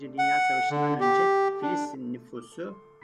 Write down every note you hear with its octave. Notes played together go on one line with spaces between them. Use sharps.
F#5
D3
G4
D4